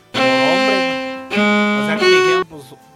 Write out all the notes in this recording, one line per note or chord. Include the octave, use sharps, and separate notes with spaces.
C4
G#3
F#4